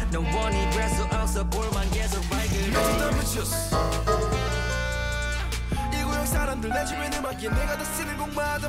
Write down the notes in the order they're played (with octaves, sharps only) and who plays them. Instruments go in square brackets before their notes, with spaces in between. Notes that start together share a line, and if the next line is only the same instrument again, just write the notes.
[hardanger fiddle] A#3 D4
[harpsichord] C#3 E3 A3 B3 G#4
E4
D#3 E3 G#3 C#4
B1 D3 G#3 E4 D#5
C5
[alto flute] A#3 [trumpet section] C4 [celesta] G#5
[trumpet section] A3 [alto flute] C4 [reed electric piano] F#5
[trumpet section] D4 D#4 [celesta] F6 G6